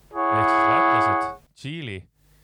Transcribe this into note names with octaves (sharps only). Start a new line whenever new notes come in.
E4 G#4 C#5 F#5